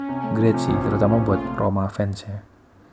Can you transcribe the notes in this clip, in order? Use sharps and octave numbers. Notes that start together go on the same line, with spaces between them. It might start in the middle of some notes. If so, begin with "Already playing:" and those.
Already playing: C#4
C3
A3
F3
C3
A#1
F3
A#1
A#1
A3 F4
C3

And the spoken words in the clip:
great sih terutama buat Roma fans ya.